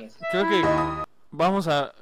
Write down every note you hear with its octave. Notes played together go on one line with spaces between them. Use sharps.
E5
E4
D#2 D#5
D#6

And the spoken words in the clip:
creo que vamos a.